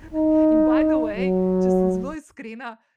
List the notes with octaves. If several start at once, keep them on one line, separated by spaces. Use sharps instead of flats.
D#4
F#3